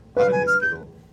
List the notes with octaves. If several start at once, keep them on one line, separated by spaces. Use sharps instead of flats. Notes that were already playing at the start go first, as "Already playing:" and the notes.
B4 F5
G#5
F6
G6